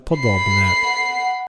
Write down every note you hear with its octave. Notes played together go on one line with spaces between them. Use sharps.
B5 C7
F#5